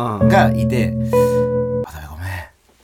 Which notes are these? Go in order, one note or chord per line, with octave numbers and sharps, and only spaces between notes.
E2 B2 A3 C#5
B4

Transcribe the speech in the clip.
がいて「渡辺ごめん。